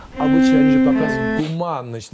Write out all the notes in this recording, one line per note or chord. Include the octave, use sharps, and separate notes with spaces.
C4
A3